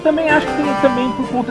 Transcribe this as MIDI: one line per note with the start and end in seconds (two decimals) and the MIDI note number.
0.27 0.40 53
0.27 0.40 64
0.27 0.49 69
0.44 0.61 48
0.44 0.61 59
0.44 0.61 60
0.63 1.12 55
0.63 1.27 83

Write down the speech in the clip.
também acho que tem também por conta